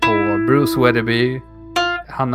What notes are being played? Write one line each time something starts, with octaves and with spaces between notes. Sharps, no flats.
E4
F4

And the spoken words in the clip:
på Bruce Weatherby. Han